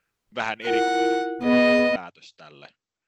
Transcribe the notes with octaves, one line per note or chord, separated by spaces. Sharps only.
E4 F4 A#4 F#5
B3 G#4 D#5